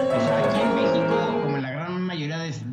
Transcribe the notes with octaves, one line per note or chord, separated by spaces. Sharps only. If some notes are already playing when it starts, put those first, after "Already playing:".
Already playing: C4 C#5
E5
A#2
C#5
G#3
C#5
G#4
C#4 A#4
C5
E3
G#3 A#4
G#4
A#3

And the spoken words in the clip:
O sea, aquí en México, como en la gran mayoría de...